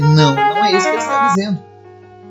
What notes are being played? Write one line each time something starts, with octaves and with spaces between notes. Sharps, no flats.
A#4
A#4
G#4
G#4
F#4
D#4
A#3
C#4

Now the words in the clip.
Não, não é isso que ele está dizendo.